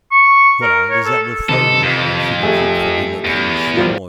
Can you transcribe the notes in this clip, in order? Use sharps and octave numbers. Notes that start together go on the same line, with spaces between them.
C#6
A#4
C#5
A4
C3 D#3 A4 B4 D#5
F2
A3 G4 G#4 G#5
E2
F3 G3 F4 A#4